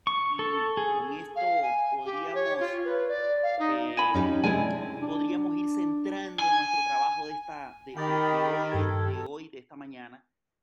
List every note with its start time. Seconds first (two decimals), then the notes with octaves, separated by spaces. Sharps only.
0.07 C#6
0.39 A4
0.77 G#4
1.36 F5
1.62 G#5
2.05 G4
2.34 C#5
2.60 F4
2.85 B4
3.08 D5
3.43 F5
3.59 D#4
3.97 G#5 B5
4.14 C#4 D#4 G4
4.44 C3 G#3 D4 E4 G#5
5.01 D4
6.39 G#5
7.97 D#3 G4 G5 B5 D6 A6
8.72 G2 G4 A4 G#6